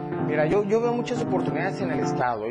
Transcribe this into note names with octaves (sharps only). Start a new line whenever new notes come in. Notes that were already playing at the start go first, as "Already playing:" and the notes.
Already playing: D3 F3
F3
C3 D#3
D3
D3
C3 D#3
C3 D#3
D3 F3
D3
C3
D3
D3 F3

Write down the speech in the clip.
Mira, yo, yo veo muchas oportunidades en el Estado.